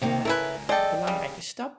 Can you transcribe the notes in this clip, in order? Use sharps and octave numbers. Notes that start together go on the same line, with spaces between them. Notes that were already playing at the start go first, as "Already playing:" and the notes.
C3 D#3 A#3
A3 E4 A#4 B4 G#5
G#3 A4 D5 D#5 G5
C#3 G3